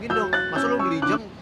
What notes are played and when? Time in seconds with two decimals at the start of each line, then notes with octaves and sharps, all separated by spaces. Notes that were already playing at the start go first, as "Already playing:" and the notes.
0.10 F#3 E6 G6
0.33 F#6 A6
0.56 C#4 E6 G6
0.79 C#6 E6
1.02 D3 D6 F#6